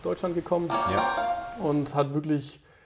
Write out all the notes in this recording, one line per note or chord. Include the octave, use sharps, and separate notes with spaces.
G3 A#3 F4 C#5
A#4 C5 C#5 G5
F5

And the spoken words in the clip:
Deutschland gekommen ja. und hat wirklich